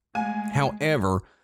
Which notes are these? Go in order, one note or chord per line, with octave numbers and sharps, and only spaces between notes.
G#3 A3 G#5